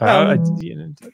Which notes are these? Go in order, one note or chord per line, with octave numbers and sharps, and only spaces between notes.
G3
E3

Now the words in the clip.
But Well, I- you know,